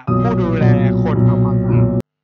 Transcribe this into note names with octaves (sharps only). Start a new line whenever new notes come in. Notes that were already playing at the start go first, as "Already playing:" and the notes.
B1 A#2 D#6
B1 A#2
B1 A#2
B1 A#2